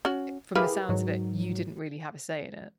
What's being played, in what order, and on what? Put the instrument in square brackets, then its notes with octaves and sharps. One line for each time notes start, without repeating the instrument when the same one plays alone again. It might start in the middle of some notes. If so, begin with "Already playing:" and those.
[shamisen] C#4 F#4
[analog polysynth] E4 G4 G#4 [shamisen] A#4 B4 F5
[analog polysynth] G#2 F#3